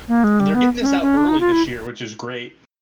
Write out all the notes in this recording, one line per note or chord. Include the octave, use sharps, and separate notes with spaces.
A#3
G#3
G3
B3
C4
C#4
C#4
D4
D#4
F4
E4